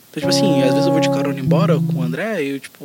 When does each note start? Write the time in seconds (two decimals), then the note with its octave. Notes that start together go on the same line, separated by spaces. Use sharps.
0.23 C#3 F3 C#4
1.47 E3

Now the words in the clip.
Então, tipo assim, às vezes eu vou de carona embora com o André e, tipo,